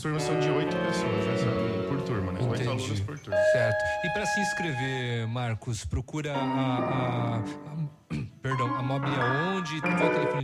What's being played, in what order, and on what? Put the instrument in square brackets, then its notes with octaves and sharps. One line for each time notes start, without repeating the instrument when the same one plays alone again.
[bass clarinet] B2 [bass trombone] D3
[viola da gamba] F#2 F#3 [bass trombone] A2 [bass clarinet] F3
[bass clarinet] E3
F3
[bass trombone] G#1
[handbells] D#5 [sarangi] G#5
[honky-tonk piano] C3 C#4 A#5 F7
A#1 F#2 D#3 F3 D#5 D6
G2 D3
C6
C#4
A#1 E2
A#5 D6 G#6
G1 F3 D7
F#3 D#4 A4 B4